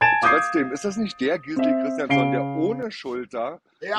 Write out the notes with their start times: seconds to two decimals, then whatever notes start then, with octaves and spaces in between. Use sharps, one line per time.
0.01 G#5 A5 G#6 A6 D7 E7
0.22 F5 D6 D#6 G6 G#6 C7
1.56 C4 E5
2.09 C#3 F5 C7 D7 G7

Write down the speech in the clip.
Trotzdem, ist das nicht der Gisli Christiansson, der ohne Schulter Ja.